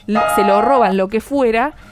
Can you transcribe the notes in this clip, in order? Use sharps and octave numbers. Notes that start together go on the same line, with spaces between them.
D#5 F5 G#5 D#6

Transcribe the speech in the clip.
se lo roban, lo que fuera,